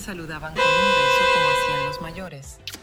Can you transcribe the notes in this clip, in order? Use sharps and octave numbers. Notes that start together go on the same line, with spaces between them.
B4 C5